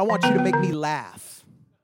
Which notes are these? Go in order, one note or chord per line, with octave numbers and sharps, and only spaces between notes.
F3
D3 B3 B4
B3
D3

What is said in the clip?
I want you to make me laugh.